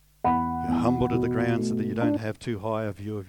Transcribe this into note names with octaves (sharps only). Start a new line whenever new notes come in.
E2 F#5 B5
E2
B2
A3
D4